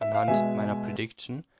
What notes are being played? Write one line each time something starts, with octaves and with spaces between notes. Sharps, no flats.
E5
F5
B2 G#3 E5 G#5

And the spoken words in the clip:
anhand meiner Prediction,